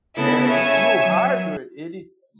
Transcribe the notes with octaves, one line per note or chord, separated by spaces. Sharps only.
C#3 B3 E4 A4
C#5 E5 G#5
F#3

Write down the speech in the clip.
é, e, e, o hardware, ele